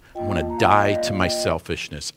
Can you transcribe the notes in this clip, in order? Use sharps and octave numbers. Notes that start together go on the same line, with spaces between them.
A#3 F4 D#5 G5
A5
A#5
F5 A5
D#5 G5
D#5
D5 F5
D#5 G5